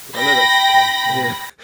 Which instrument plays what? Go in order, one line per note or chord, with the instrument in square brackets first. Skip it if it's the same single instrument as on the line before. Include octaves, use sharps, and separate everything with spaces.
[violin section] G5 B5 A#6